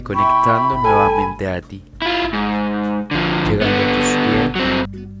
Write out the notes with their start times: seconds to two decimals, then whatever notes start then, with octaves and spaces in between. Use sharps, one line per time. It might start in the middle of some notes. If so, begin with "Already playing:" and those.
0.15 E5 G5 B5 C#6
0.84 A4 G5 G#5
2.02 E4 F4
2.33 G#2
3.11 D3 F3
3.61 D3 B3
4.55 F#3 C4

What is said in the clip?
conectando nuevamente a ti llegando a tus pies